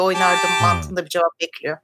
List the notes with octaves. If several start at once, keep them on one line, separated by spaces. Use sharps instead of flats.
G4 A5 D6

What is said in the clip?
oynardım mantığında bir cevap bekliyor.